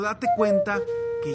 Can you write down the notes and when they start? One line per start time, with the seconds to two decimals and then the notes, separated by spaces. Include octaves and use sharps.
0.25 F5
0.37 D#5
0.50 D5
0.74 A#4
0.87 A#4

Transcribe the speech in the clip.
date cuenta que